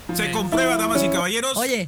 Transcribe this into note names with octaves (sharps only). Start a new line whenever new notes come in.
F3
E4
C#4